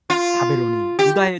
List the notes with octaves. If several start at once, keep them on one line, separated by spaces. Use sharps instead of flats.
F4
G4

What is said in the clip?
바벨론이 유다에